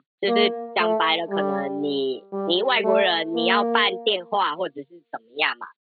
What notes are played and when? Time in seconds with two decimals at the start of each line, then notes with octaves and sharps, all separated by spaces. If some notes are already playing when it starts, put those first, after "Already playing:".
0.28 A#3
0.79 A3
1.30 G3
2.32 G3
2.84 A3
3.35 A#3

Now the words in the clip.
就是讲白了，可能你你外国人你要办电话或者是怎么样嘛？